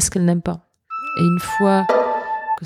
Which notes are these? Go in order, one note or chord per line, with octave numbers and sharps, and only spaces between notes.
E6
A5
B4 D5 D#5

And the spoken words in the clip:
ce qu'elle n'aime pas. Et une fois que